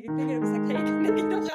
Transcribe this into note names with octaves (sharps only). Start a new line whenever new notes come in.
D#3
G#3
D#4
A4